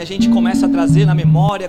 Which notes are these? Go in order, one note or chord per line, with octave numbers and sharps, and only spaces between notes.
A#3
C#4
D#3
D#3